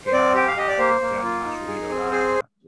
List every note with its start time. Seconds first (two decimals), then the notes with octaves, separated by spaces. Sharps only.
0.07 C5
0.13 C4 D5
0.35 G4 G5
0.48 F5
0.57 G4 D#5
0.68 D5
0.78 A#3 C5
1.01 A#3
1.23 F4
1.45 D#4
1.67 G#4
1.89 C4
2.11 G#4 C5